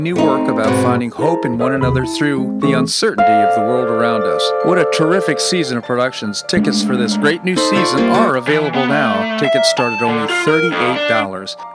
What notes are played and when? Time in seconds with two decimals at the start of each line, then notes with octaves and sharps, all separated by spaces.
0.16 A3 C4 D#4
0.64 G#2 B2
1.19 E4 G#4 A#4 C5 A5 A#5
1.59 A4 C5 C#5 E5 D#6
1.81 G#1 D#2 C3 G#4 B5
1.99 E4 A5
2.38 G#3 C4
2.62 E3 A3 C4 G#4 C#6
3.18 A4 C5 D5 F5
6.57 G#3 A3 B3 D4
7.56 D#4 A4 C5 B5
7.75 F4 D5 B5 C#6
7.97 G3 A#3 F4 C5
8.14 G3 F#4 D6
8.47 E3
8.75 B3
8.90 A3
9.45 E5
9.78 A5
10.08 D3
10.30 F4
10.48 A#4
10.72 F2
10.96 D4